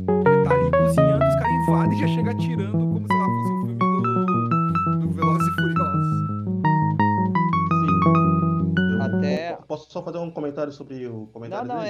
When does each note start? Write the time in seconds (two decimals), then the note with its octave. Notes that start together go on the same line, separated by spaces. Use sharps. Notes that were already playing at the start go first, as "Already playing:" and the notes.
Already playing: F#2
0.08 F#3 G#4
0.26 C#3 A#4
0.44 E2
0.51 B4
0.62 E2
0.73 C#5
0.79 E3
0.97 C#3 D#5
1.15 E2
1.21 E5
1.33 E2
1.45 A#5
1.50 E3
1.68 E3
1.86 G#2
2.03 E3
2.22 G#2
2.39 E3
2.56 G#2
2.74 E3
2.92 G#2
3.10 F#3 B5
3.28 A#2
3.45 F#3
3.63 A#2
3.81 F#3 C#6
3.99 A#2
4.04 E6
4.16 F#3
4.28 D#6
4.34 A#2
4.51 E3 E6
4.70 F#2
4.75 E6
4.87 E3
5.05 F#2
5.22 E3 C#6
5.40 F#2 E6
5.58 E3 F#6
5.76 F#2 E6
5.94 D#3
6.12 G#2
6.29 G#2
6.47 F#3
6.64 D#3 A#5
6.82 G#2
7.00 G#2 A#5
7.18 F#3
7.35 E3 B5
7.53 F#2 C#6
7.71 E3 D#6
7.88 F#2 D#6
8.02 E3 C#6
8.15 D#6
8.24 F#2
8.42 E3
8.60 F#2
8.77 F#3 F#6
8.95 G#2
9.13 F#3